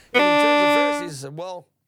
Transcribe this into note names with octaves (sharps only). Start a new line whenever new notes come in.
B3
D4